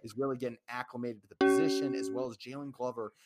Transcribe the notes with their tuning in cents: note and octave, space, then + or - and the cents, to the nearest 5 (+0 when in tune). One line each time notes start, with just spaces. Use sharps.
C#4 +15 G4 -45